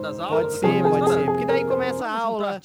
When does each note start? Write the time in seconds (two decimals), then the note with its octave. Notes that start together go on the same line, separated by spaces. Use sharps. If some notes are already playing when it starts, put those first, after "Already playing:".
Already playing: G#2 D#4 C5
0.32 A#4
0.64 C3 F3 C4 G#4
0.85 G#4
1.07 G#4
1.28 G#4
1.49 A#4
1.70 C5